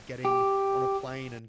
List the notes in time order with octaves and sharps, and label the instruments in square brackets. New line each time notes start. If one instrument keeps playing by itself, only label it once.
[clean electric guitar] G4